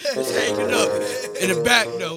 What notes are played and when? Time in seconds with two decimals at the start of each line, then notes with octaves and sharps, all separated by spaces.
0.16 C3
0.26 A#2
0.37 G#2
0.47 G#2
0.58 G#2
0.66 F#2
0.74 G#2
1.43 A#2
1.85 A#2